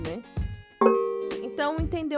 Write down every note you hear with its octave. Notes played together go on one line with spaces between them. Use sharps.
G4 A#4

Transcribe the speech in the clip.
né? Então entender